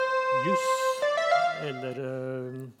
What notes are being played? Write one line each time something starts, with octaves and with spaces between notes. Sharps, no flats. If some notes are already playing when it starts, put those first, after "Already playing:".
Already playing: C5
D5
E5
F5